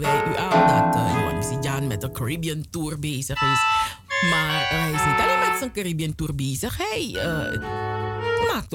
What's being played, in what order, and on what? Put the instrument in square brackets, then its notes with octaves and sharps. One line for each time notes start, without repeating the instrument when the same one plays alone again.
[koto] F#3 G#3 A4 A#4
E3 F3 A3 C4 D4
B3 G#4
[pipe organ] A5 B5 E6
C#5 C6 G#6 A6
C#5 F#5 G5 B5 C#6
F#3 A4
[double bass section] D2 [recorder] F#6
[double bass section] G#2 [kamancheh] F#4 [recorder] A4
[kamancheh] A#4